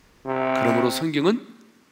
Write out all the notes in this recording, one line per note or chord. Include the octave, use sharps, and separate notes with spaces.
C3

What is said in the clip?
그러므로 성경은